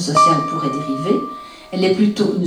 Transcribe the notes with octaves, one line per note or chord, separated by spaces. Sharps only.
D#5 D6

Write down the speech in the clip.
sociale pourrait dériver, elle est plutôt une